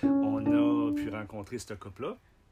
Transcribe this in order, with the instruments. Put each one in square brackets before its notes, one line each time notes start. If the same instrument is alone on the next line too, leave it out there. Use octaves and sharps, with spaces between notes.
[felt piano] C#4
D4